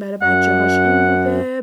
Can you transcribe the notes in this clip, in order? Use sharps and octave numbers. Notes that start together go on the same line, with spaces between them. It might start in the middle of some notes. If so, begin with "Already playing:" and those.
F#2 F#5